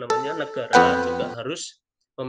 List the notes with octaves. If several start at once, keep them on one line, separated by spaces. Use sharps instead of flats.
A4
F2 B3 B4 F#5 G5